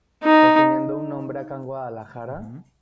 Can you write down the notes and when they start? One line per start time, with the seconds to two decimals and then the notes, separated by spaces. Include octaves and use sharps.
0.24 D#4